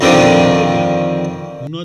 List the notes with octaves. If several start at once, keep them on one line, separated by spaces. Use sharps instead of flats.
F2 D3 D#3 F3